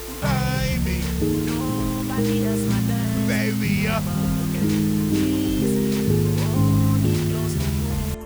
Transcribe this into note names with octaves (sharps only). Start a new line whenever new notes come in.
C2 C3 D#3 G3
C#2 C#3 F3 A#3
G2 D#3 A#3 D#4 G#4
A#2 G#3 C4 D#4
A#2 G#3 D#4 A#4
A#1 A#2 F3 G#3 C4
A#2 G#3 C4
G#1 G#2 D#3 G3 A#3
G2 D#3 G3 C4
G2 D#3 G#3 D#4 G#4
G2 G3 C4 D#4 G4
C#3 G#3 C4 G4 A#4
G#2 D#3 A#3 F4 G#4
G#1 G#2 D#3 G#3 C#4
G2 D#3 A#3 F4 G#4
D#2 C#3 G#3